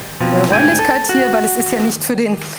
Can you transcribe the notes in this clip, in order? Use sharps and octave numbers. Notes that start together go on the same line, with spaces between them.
B2 F3 C4
D2 G#2 G5 G#5
A4
F#4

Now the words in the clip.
Räumlichkeit hier, weil es ist ja nicht für den